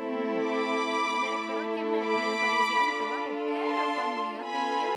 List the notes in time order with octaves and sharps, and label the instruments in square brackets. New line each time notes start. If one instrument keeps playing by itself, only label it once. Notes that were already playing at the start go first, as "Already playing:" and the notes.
Already playing: [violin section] A3 C4 E4 A4
B5 D6
A3 E4 A4
B5 D6
D4 F4 A4
A5 C6
B3 F4 A4 G#5 B5